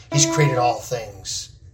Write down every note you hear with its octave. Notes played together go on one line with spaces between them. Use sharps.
E4